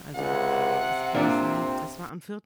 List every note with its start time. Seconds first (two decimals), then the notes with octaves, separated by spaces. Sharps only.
0.15 C#2 C3 F#5
1.14 A#2 C4 D4 F4